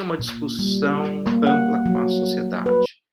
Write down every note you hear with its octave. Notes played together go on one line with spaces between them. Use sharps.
A#2
G3
A#3
F#5
F#3
B4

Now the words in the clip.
uma discussão ampla com a sociedade.